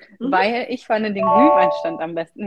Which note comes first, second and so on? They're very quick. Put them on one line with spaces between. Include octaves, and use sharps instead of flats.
E5 C#6 A5 D5 F#5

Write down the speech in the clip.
mhm. weil ich fand den Glühweinstand am besten.